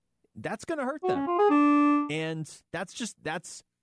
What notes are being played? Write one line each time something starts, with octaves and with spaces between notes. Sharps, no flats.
F#4
C#4
F4
G#4
D4